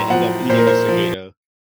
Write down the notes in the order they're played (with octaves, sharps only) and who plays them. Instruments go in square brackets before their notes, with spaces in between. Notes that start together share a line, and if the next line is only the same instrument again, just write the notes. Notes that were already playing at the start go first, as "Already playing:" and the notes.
Already playing: [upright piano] A2 F#3 A#5 C6
F3 F#5
A#2 C5
A#4
C5
F3